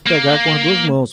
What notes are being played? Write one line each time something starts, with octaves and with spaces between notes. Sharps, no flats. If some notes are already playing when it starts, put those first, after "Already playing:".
A#3